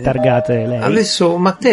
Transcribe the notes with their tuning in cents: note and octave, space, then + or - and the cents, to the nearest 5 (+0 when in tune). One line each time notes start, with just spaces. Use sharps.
D#5 +0 G5 +0